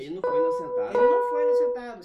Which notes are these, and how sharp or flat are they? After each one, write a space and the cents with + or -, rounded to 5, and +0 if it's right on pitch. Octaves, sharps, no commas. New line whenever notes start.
B4 +5
B4 -20